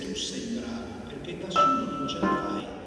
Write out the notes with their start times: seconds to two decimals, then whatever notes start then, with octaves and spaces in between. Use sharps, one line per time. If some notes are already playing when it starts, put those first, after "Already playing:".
1.56 D5 E6
2.23 G3 D#4 F4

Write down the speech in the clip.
tu sei bravo, perché da solo non ce la fai.